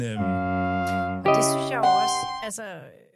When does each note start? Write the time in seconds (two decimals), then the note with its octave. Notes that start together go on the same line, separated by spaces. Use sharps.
0.17 F#2 F5
1.26 C#3 E4 G4 D#5
1.83 F#5 G5 C6